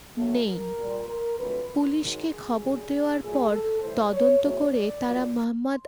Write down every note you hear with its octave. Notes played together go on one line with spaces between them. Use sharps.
D2 D3 F#3 A3 A4
A#4
A#2 G3
A#4
F2 D3 F#3 A3 B4
A#4
G#2 D#3 F#3
G#4
F#2 D3 G3
A#2 F#3 A3 G#4
A4
A2 E3 G3 C5
C#5
E2 B2 F#3 A3 C#5
D5
A#2 F#3 A3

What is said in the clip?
নেই। পুলিশকে খবর দেওয়ার পর তদন্ত করে তারা মোহাম্মদ